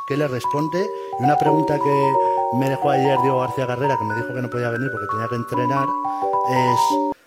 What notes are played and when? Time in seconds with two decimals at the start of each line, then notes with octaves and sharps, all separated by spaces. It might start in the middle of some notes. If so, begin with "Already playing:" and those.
Already playing: C#6
0.10 F#4 C#5
0.44 B5
0.78 G4 A#4 C#5
1.13 G5
1.24 F#5
1.35 G5
1.46 E4 G4 C#5 A#5
1.81 B5
1.92 B5
2.03 A#5
2.14 F#4 A#4 C#5 A#5
2.25 A#5
2.37 G5
2.82 E4 B4 D5 F#5
2.94 G5
3.05 A#5
3.17 B5
3.50 G4 B4 D5
3.84 A#5
3.93 B5
4.10 F#6
4.18 D4 F#4 C#5
4.52 E6
4.63 F#6
4.75 G6
4.86 G4 B4 D5 F#6
4.97 E6
5.09 C#6
5.54 D4 A#4 C#5 B5
5.65 B5
5.77 C#6
5.88 B5
6.05 G5
6.22 G4 B4 D5 G5
6.33 B5
6.44 G5
6.56 A#5
6.68 B5
6.78 A#5
6.90 D4 G4 C#5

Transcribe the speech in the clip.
¿Qué le responde? Y una pregunta que me dejó ayer Diego García Carrera, que me dijo que no podía venir porque tenía que entrenar, es,